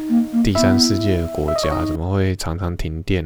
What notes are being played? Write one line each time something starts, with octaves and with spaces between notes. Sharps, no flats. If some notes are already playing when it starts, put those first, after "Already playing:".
Already playing: D#4
A#3
A#3
B3 E4 E5
E5
D#5
C#5
D#4 D#5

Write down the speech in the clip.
第三世界的国家？怎么会常常停电？